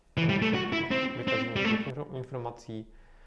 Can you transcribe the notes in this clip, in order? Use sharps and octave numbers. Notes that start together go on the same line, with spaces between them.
E3
G3
A3
F#4
E4
C4
C4
G3
A3